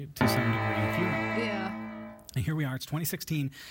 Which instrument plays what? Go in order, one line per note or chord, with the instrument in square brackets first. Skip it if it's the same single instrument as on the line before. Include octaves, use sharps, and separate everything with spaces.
[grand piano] A1 [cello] A2 E4